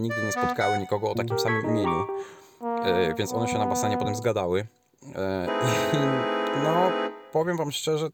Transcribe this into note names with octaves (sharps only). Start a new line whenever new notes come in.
D5
B3
F#5
A#2
G4 A#4
A4 C#6 G#6 B6
D#4 G#4 D#5
G4 A#5 C#6 D6
G4
A#3
B3
A3 C4 D#4 E4 G#4 B4